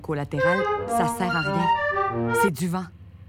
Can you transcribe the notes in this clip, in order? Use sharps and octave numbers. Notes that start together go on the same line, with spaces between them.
C5
G#4
G2
A#3
A#3
F6
G3
A#5
D5
G4
A#2
A#4